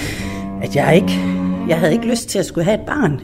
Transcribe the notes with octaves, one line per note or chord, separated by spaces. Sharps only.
G2
F#2
A#3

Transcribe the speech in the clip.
at jeg ikke jeg havde ikke lyst til at skulle have et barn.